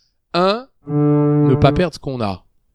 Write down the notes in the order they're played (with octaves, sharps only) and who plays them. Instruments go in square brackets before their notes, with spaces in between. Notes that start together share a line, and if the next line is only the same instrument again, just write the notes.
[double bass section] D3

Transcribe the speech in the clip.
Un, ne pas perdre ce qu'on a.